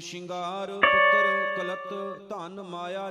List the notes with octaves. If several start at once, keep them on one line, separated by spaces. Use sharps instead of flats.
C#5 D5